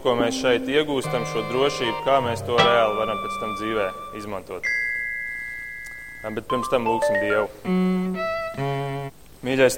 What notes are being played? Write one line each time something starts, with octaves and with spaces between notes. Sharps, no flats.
C4
D#3 C5 D5 F#5
A#5
G2 C3
G3 D5 E5 D6
G#6 B6 C7
C6
D6
A5
D5
A#6
F6
F#3
E5
C#3